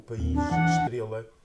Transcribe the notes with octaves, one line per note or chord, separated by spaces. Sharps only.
E1 D#2 C4
D4
E3 F#5